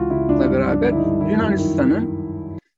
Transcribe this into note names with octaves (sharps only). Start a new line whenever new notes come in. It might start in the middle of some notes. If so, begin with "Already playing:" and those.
Already playing: C#2 E3 F4 F#4
C#3 E4
C#2 D4
G2
F3
D4
D3
E4
D#4
G2
D#3 E4
F#2
D#3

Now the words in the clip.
olmamakla beraber Yunanistan'ın